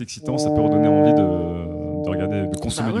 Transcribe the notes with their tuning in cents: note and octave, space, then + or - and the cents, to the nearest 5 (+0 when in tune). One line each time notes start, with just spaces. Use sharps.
D3 +45
D3 +40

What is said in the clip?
excitant, ça peut redonner envie de, de regarder, de consommer Bah ouais.